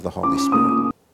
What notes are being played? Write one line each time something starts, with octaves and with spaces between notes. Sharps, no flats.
C#4 D6
A#3 D#6